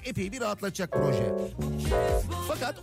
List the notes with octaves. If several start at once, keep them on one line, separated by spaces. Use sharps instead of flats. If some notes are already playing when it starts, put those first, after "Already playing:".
G3 F#4 A4 C5 C#5 E5
D2
G4 A4 B4 C#5 D#5 F5